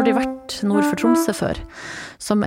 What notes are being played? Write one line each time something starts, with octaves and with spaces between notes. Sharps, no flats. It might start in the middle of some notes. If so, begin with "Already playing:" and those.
Already playing: C4
D4
E4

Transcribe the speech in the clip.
aldri vært nord for Tromsø før, som